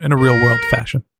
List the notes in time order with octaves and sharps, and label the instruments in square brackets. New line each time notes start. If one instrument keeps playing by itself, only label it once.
[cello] A#4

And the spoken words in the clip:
in a real world fashion.